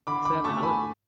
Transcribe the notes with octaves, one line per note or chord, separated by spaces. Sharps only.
D3 B5 D6
B5 D6
A3 A5 C#6
G#5 B5